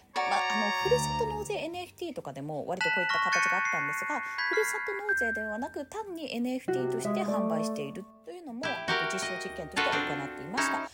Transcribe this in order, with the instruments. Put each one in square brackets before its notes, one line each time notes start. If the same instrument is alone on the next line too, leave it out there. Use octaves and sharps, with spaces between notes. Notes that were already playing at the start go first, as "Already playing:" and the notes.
[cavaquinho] F#4 D5 [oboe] C#5 [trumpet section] A#5
[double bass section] D2
[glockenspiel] A5 F#6 B6 E7 F#7
C#6 F6 A#6
C#6 F#6 G6 A6 C#7 D#7
C7
B5 G6 G#6 B6
F6 C7
[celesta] G6
[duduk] C3 [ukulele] F#4
[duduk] G#3 [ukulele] E5
[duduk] A3 [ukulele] D5
[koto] E4 G4
F#4 G4 A#4
D#5
F4 F#4 A4 B4
C4 D4
C#4 D#4 E4